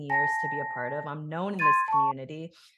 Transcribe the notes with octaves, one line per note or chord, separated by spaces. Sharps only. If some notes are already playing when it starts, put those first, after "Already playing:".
G#5 A5 A#6
C6 G#6 A6 D#7
A5 C#6